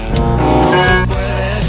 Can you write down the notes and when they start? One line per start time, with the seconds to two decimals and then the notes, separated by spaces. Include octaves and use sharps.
0.10 D2 A#2
0.36 F2 B2 D#3
0.72 F#3 B3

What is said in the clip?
No se puede